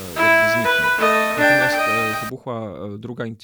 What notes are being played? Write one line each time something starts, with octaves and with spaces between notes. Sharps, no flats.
E4
B4
A3 D#5
D4 G5
D#5 G5